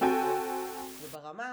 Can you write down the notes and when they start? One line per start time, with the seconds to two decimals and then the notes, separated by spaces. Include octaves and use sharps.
0.01 C4 F#4 A4 G5 G#5